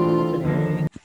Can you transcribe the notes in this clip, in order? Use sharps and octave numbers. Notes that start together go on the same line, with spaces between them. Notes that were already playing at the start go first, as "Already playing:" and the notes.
Already playing: E3 A3 D4 F4 G4 C5
D#2 D3 F3 A#3